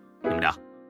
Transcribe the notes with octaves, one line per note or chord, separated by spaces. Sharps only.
B3 E4 G#4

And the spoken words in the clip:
你们俩